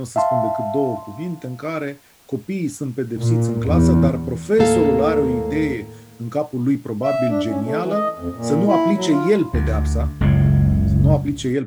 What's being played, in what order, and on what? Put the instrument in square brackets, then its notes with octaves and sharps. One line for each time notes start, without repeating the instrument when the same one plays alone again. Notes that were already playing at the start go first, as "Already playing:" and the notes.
[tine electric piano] E5 F5 A5 C6
[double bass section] A#2
E2
[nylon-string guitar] D#2 A2 A#3 A4 F5
[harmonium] E5
D4
C#4
A3
E3
D#5
F2
A#2
E4
F#3
F4
[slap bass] D2
F#1 C#2 A2 C#3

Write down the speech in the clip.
o să spun decât două cuvinte, în care copiii sunt pedepsiți în clasă, dar profesorul are o idee în capul lui probabil genială, să nu aplice el pedepsa, să nu aplice el